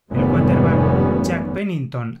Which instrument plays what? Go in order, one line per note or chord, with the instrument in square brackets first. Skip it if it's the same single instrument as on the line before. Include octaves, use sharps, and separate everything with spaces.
[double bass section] F1 G#2 D#3 G3 B3 C#4